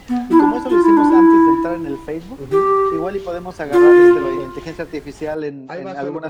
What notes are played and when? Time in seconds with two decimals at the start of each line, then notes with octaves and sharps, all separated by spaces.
0.09 B3
0.31 E4
0.39 D4
0.70 F4
0.83 E4
0.97 D4
1.10 E4
2.52 G4
3.73 F4